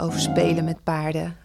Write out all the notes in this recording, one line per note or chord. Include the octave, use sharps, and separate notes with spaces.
F#2 D#3 G#3 C4 F#5
F5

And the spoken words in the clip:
over spelen met paarden.